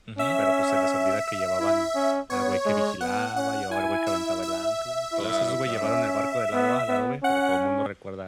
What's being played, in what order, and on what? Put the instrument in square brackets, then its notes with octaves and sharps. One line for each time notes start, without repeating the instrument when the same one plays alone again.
[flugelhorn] C#4 [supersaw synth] E5
[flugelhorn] E4
C#4
[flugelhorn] B3 [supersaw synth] C#5
[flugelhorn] G#3
[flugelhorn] B3 [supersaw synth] F#5
[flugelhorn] C#4 [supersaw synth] F#5
[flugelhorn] E4 [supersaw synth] G#5
[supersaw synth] E5
E5
[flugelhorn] E4
C#4
B3
B3
[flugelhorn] C#4 [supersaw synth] F#5